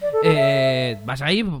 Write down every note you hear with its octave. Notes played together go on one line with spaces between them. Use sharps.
D5
A4
A4
E5